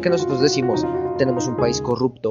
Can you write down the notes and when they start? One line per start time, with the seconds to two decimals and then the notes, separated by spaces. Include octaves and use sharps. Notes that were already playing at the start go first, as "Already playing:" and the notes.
Already playing: F2 F3 G#3 C#4
0.09 F#4
0.19 F4
0.30 F4
0.40 F#4
0.51 F4
0.62 F#4
0.73 F2 C#3 F#3 C#4 D#4
0.83 F4
0.95 F#4
1.05 F4
1.16 F4
1.26 F4
1.36 D#4
1.48 F4
1.58 D#2 C#3 G#3 G#4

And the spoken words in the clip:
que nosotros decimos, tenemos un país corrupto,